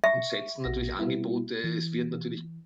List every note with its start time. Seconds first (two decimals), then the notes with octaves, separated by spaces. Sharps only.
0.04 E5 C#6
0.64 A#1 F#4 A#6
0.99 G3 B3 E4
1.64 E3